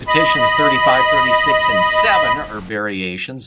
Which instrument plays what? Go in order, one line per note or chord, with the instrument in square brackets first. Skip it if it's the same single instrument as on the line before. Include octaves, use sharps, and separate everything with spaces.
[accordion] D#5 B5